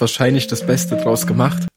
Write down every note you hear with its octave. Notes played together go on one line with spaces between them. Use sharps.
A#4
A3 C5
A#4
F3 C5
D#4 D#5
F3
F3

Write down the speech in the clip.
wahrscheinlich das Beste draus gemacht,